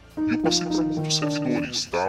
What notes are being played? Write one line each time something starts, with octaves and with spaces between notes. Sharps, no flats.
D#4
F3
D#4
D#3
D4
D4